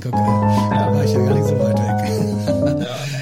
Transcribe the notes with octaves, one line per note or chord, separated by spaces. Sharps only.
G#2 G#5
G#2 B5
G#2 A5
G#2 B5
G#2 A5
G#2 B4
G#2 A4
G#2 F#4
G#2 G#4
G#2 B4
G#2 C#5
G#2 G#5
G#2 F#5
G#2 A4
G#2 G#4
G#2
F2 D5
D3 D5